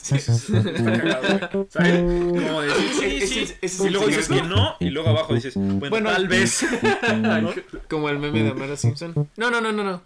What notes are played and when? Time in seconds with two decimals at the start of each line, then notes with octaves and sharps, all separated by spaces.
0.11 C#3
0.28 A#2
0.53 A2
0.78 A#2
0.86 A2
0.93 A#2
1.03 E3
1.29 G3
1.54 G3
1.79 F3
3.80 G3
4.06 D3
4.30 C#3
4.55 G2
4.81 F2
5.06 A2
5.31 A#2
5.56 G2
6.32 A#2
6.82 A#2
7.08 A2
8.33 A2
8.84 A#2
9.16 D3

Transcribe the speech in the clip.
Ese es, está cagado, güey. ¿Sabes? Como decir, sí, Ese sí. es- ese es y luego dices que no, y luego abajo dices, bueno, Bueno. tal vez. Como el meme de Homero Simpson. No, no, no, no, no.